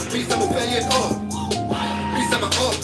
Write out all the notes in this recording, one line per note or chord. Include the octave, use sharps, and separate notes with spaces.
F3
C#4 G5
F5
A2
F#5
G#3 G5
G#3
A2
G#3 F5
G#3 A#5
F3 A#5
A5
A#5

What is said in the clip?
Missä mun veljet on? Missä mä oon?